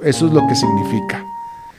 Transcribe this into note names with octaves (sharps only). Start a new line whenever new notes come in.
A#2
C#3 G#5
G3 A#5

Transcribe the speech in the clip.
Eso es lo que significa.